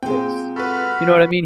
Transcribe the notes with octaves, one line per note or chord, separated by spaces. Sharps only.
A#2 G#3 C4 G5
F#4 A4 B4 B5 F6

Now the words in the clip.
this. You know what I mean?